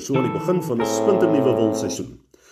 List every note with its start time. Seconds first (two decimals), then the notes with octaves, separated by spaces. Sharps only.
0.15 D#3 E3 A4
0.80 A2 C4 G#4 A#4